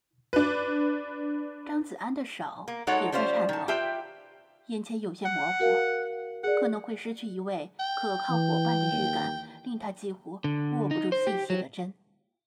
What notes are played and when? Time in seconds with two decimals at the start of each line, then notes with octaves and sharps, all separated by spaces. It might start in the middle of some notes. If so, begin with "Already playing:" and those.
0.33 D4 B4
2.68 A#3
2.87 F#3 G#3 D#4 A4 C#5 F#5
3.12 F3 G3 C#4 C5 F5
3.49 D#3 A5
3.68 F4 G4 B4 E5 G5
5.25 F#5
5.60 F#4 A#4 F5
6.44 G#4 D5 F#5
7.80 G5
8.30 E3
8.92 D#2
10.44 D3
10.91 D#4
11.12 C5
11.27 G4
11.50 F#3